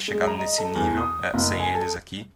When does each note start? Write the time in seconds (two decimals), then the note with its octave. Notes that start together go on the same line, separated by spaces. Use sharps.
0.08 G#3
0.27 A#5
0.39 D#5
0.58 A4
0.75 E2
0.97 D#6
1.34 F#1
1.60 G#5
1.75 A4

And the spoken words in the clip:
chegado nesse nível é, sem eles aqui.